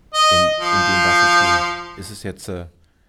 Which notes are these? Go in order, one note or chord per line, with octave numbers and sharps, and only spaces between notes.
D#5
F3